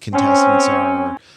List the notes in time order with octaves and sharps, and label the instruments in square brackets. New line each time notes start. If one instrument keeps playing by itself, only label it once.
[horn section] C4 C#4